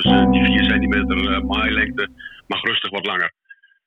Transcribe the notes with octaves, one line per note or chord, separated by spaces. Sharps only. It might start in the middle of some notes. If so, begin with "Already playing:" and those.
C2 B3 C4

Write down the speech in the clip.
Dus uh, die 4 centimeter uh, maailengte mag rustig wat langer.